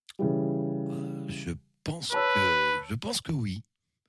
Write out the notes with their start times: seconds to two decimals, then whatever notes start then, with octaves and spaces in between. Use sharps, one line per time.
0.19 C#3 E3 G3
2.12 B4 C#5 A5 E6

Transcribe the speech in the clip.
Ah, je pense que je pense que oui.